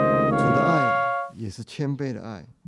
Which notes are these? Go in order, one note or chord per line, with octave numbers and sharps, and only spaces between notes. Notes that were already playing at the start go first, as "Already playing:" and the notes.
Already playing: C#2 C3 D#3 A3 C5 D#5
C#5 F5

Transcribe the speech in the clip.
主的爱也是谦卑的爱，